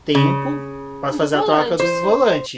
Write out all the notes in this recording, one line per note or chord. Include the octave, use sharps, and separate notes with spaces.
C#3
C5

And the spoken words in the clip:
tempo para fazer volante, a troca do sim. volante.